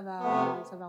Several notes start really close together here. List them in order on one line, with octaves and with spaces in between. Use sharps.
B3 A3 C3